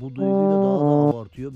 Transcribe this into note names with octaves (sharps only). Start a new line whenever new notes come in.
G3
D3